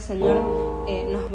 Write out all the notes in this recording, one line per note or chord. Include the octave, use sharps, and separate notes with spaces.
D#2 D#3 G#3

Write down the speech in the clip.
Señor eh, nos